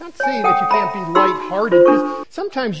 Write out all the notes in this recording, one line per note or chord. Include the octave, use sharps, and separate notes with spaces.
C#5 G#5
A4 F#5 G5 D#6
E5 A#5 B5
D#4 F#4 G#4 B5 C6 E6
F4 C5
D4 A4 C#6